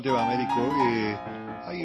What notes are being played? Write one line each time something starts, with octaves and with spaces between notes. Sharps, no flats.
C#2 A#5
G5 A5
C#3
G#5 A#5
C#2
B5
F#3 G#5 A#5
A#1
A2
A#1